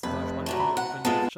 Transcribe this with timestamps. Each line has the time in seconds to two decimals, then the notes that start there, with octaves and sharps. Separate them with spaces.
0.03 F1 F2 B4
0.46 F#2 A#2 A3
0.60 B5
0.77 F#5
1.05 G#3 B3 F4 A4